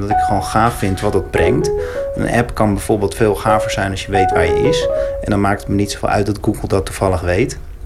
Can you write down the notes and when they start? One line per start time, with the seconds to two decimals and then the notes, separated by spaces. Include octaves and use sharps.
0.11 F#5
1.35 G#4
1.45 F#4
1.61 G#4
1.78 B4
1.95 C#5
3.47 C#5
4.14 F#5
4.32 G#4
4.47 G#4
4.65 B4
4.82 C#5
4.90 D#5
4.97 C#5